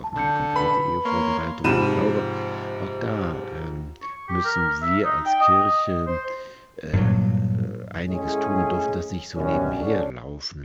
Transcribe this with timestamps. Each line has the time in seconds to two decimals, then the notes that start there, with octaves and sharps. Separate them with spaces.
0.04 A5
0.16 D3 A5 G6 C#7
0.56 B4 B5
1.05 A#3 C#5 C6
1.64 G#2 C3 F3 B5 D#7 E7
4.02 C#6
4.28 G4
4.45 A#4
4.82 E5
5.04 D#4
5.26 G5
5.40 D#5
6.07 C5
6.93 G2 A#2 F#3
8.08 A2 G#3 C#4 G#4
9.35 F#2 B2 G3 C#4
9.78 A#1 D3 C#4 D4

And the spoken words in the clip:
auch mal an die konkrete Ehevorbereitung. Und ich glaube, auch da ähm, müssen wir als Kirche äh, einiges tun und dürfen das nicht so nebenher laufen